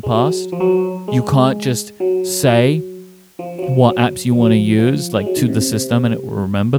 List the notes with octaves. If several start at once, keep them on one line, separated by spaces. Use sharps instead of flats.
G#3
F#3
F3
F#3
G#3
F#3
F3
F#3
F3
F#3
F3
F#3
F3
F3
G#3
F#3
D#3
C3
C3
C3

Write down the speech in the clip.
past you can't just say what apps you want to use like to the system and it will remember